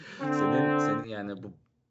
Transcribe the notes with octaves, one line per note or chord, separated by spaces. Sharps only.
D3 C4